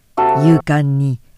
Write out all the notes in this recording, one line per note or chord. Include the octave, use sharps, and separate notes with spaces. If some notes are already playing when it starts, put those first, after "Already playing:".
C3 F#4 A4